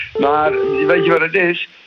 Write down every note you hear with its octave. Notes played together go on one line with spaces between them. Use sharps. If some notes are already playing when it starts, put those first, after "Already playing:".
A4
G4
G4